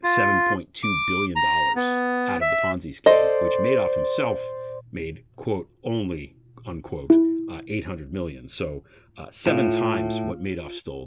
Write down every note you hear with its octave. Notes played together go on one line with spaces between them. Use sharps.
F4
D6
A#5
B3
E5
A4 C5 D5 D#5
E4
A2 F4